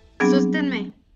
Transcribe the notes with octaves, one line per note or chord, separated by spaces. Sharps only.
F#3 G3 B3 C4 D4 G#4